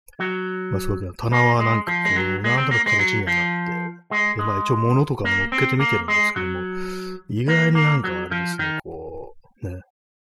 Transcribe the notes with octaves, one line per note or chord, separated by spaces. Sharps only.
F#3
A#3
G#3
F3
G#3
F#3
G#3
C4
A#3
G#3
F#3
F3
G#3
G#3
A#3
C4
A#3
G#3
F#3
A#3
A#3
F#3
F3
D#3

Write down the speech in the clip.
まあそういうわけで、棚はなんかこう、なんとなく形にはなって、で、まあ一応物とかも乗っけてみてるんですけども、意外になんかあれですね、こう、ね、